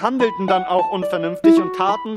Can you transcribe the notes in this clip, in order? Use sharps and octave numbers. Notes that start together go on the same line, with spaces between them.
B5
F#5
A5
D5
E4
F#4
B5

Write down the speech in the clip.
handelten dann auch unvernünftig und taten,